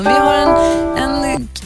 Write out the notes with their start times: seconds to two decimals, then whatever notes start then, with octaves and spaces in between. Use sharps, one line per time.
0.05 D4 G4
0.26 D4
0.46 E4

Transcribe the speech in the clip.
Och vi har en, en,